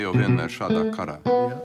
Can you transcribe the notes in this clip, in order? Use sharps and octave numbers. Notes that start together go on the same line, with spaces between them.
B2
B2
A3
B3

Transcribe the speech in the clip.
jau vienmēr šādā karā. Jā,